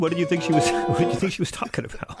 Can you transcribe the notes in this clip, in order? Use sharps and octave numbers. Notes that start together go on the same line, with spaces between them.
C#5
E2 B2 E3 B4
A#3 F4 G4 B4
B3 B4 C#5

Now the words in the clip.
What did you think she was? What did you think she was talking about?